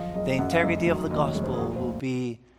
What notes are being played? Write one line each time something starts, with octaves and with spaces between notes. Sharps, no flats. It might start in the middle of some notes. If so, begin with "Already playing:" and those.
Already playing: F#1 F3 D#5 F5
F#1 D#5
D#5
F#2 F#5
F5
F1 D#5
F#3
D#2 D#5
C#5
F1
C5
G#4
A#2 F#4
C5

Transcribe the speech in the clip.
the integrity of the gospel will be